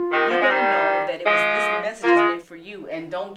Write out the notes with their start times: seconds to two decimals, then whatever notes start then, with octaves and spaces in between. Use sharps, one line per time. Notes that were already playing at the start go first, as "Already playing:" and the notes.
Already playing: F4
0.11 C3 D#3
0.30 D3 F3
0.41 G#3
0.49 D#3 G3
1.26 F3 G#3
2.03 A#3 F4
2.16 G#3